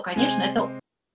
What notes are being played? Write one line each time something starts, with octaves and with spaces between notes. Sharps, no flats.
C3 G#3 C4 G#5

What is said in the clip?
конечно, это